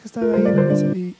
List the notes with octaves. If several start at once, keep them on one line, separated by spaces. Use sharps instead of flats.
F4 A#4
G3 C5
D5
D3 C5
D4 D5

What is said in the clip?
que están ahí en la mesa y,